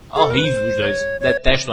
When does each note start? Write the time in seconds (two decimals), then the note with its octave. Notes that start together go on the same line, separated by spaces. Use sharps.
0.16 G#4
0.22 A4
0.30 A#4
0.38 B4
0.44 C5
0.82 C#5
1.21 C#5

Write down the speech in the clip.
Horrível os dois. Detesto